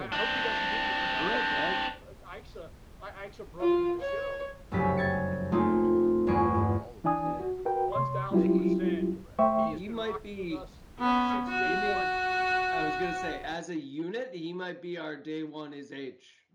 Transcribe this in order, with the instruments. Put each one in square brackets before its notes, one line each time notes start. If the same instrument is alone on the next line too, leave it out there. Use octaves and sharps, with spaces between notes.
[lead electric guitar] C4 D4
[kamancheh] F4
C#5
[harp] F1 C2 F#2 C#3 G4 B6
G#6 A6 C#7
A3 A#3 C4 D#4 F4 G#4
G1 E2 G#4 C#6 D7
G2
[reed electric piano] E3 D4 D5 G#5 D#6
F#4
F#4 A#4 B4 G5
C3 C#5 C6
F#3 G3 C#4 E4 F4 G4
A3 C5 E5 G5 C#6
[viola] B3 C#4
F#4